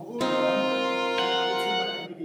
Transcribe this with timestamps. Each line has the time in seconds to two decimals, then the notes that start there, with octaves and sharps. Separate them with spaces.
0.21 C4 D#4 F4
0.72 A#4
1.19 F#5